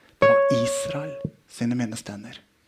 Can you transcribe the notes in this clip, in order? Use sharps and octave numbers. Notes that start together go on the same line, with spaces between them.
C#5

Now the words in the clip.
Det var Israel sine minnestener.